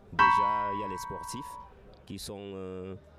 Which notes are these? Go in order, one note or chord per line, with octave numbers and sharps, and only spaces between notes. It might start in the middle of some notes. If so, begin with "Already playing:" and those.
A#5 B5 C#6 G6 B6 E7